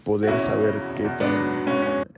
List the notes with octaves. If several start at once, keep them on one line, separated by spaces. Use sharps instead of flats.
F#4
E2 C#4 E4
E2
C#3
F#3
E2
E2
G#2 B3 D4
F#3
F#3
G#2 C#4
C#4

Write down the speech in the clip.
poder saber qué tan